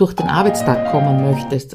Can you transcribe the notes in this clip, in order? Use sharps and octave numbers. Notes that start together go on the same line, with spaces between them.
G#5
G5
F5
A#2 D#5
A#2 D#5
C4 D#5
F5
G3 G5
A#2
A#2
C4 A#5